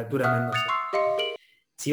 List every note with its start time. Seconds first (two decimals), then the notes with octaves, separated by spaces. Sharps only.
0.24 E5 F#5 C#6 D#6 F6 F#6
0.53 D#6 F#6 G#6 A6 C#7 F7
0.68 C6 C#6 E6 C7
0.93 G4 D#5 F5 C6 C#7
1.18 G#4 A#4 D7 F#7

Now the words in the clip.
altura de Mendoza. Si